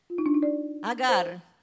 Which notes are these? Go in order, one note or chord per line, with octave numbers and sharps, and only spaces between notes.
F4
D#4
D4
D#4
D5
C5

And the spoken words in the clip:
Agar,